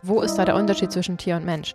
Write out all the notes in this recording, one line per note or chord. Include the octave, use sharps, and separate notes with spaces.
G3 D#4 E4